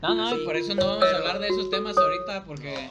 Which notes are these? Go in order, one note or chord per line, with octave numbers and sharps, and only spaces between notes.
F4
A#4
F4
C#5
C#5 E6
A4
F#4
A4
C#5 D#6